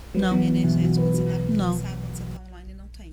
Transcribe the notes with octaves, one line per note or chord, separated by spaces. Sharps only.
F#3 B4
E3 B3
B3
B2 E3
F#4
B4
F#4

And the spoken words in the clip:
Não, energético, quando você está no Não. presencial, quando você está online, não tem.